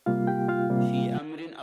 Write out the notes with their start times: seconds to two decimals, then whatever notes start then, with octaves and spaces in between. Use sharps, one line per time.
0.06 C3 G3 A#3 F4 F5
0.27 G4 G5
0.49 F4 F5
0.70 C3 G3 A#3